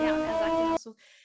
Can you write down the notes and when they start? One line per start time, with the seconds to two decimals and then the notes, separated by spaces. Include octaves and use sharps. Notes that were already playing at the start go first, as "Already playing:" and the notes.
Already playing: D#4
0.30 E4